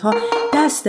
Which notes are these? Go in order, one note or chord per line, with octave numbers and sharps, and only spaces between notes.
A#4
A#4
G#4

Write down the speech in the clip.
ها دست